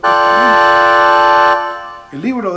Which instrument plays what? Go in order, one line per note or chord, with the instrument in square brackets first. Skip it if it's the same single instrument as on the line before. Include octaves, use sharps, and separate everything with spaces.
[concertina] F4 A4 D5 G5 A5 F#6